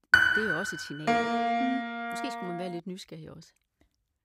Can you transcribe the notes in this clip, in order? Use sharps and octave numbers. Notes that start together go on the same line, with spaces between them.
F#6
A#3